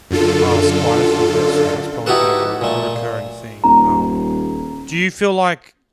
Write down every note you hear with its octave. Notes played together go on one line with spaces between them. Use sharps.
F#2 D3 F4 A4
D#4 E4 F#4 G4 A4 B4
A#2 A3
D#1 A#5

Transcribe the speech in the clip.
asked quite a few guests now. It's probably a bit of a, a recurring thing. Um, do you feel like